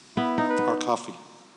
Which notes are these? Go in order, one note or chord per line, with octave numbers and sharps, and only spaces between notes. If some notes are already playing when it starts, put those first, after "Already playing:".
B3 E4
D#4
B4
B3